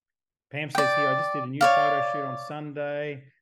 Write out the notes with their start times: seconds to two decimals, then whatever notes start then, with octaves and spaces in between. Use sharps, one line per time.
0.75 D5 G5
1.61 C#5 D5 F5